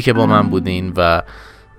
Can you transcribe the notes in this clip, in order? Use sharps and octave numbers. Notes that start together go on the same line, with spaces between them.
C4
E3
A#3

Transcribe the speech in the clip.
که با من بودین و